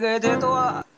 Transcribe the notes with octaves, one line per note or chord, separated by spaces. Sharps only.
A1 G2 D3 F3 C4 D4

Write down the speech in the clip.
गए थे तो